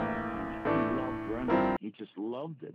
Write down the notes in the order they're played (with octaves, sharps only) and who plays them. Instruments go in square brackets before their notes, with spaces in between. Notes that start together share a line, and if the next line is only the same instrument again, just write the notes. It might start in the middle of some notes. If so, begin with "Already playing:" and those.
Already playing: [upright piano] A#1 A2 E3 A#3 E4
A2 E3 A3 D4
G2 F3 C4 E4 A#4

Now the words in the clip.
Uh, he loved running. He just loved it.